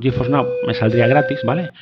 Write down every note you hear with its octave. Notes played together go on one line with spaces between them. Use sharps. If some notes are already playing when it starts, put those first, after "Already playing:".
B4
C5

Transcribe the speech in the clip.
GeForce Now me saldría gratis, ¿vale?